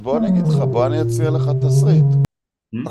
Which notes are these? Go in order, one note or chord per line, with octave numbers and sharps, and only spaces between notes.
A#3
A3
F#3
F3
D#3
C#3
C3
A#2
C3
C3
C#3
D#3
C#3